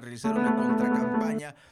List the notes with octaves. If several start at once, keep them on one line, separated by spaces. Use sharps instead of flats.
A3
B3
A3
B3
A3
B3
A3
B3
A3